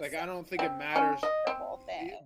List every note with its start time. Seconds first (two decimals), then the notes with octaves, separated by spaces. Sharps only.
0.59 C4
0.96 C#4
1.23 D#5
1.47 C4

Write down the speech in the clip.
Like I don't think it matters. Thing.